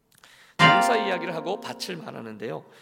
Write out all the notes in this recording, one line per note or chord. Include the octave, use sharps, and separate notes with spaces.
A#3 C4 F4 G4 D5 F5